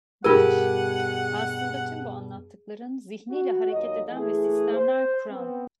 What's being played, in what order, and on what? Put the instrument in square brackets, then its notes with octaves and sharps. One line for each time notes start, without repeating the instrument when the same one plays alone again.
[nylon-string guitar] G2 B2 G4 [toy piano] F4 A#4 [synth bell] G#4 [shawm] F#5
[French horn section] F#4
D#2 F#3 D#5
E3 A3 G#4
C5
B3 C4